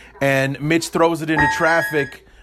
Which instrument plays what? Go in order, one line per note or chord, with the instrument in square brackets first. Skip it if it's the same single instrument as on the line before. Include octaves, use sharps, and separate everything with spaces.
[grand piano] A5 A#6 [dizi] G#6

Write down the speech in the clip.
and Mitch throws it into traffic